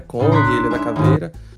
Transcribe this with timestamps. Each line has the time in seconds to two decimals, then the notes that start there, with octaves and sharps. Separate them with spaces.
0.19 A2 C#3 D4 D#4
0.32 A#5 C6 D6 F#6 G#6 B6
0.48 E6
0.70 G#3 E4 E5
0.96 D#2 G#2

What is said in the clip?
Kong, Ilha da Caveira,